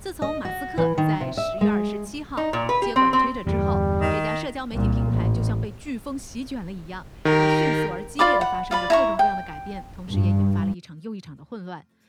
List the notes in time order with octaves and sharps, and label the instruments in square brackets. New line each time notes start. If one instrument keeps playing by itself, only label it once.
[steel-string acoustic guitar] D#5
F#4
E3
D#3
C3
E5
G#3
[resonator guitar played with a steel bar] D#4
A#2
B4
G4
C4
C4
[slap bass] E2 G2 D3 [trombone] G3
[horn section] D#3 D#5
[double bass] C2 A#2
A1
[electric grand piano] D#3 [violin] G4 A#4
[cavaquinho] F4 D5 B5 D6
F#5
F4 D5 B5
E4 A#5 C#6
G5
[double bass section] G2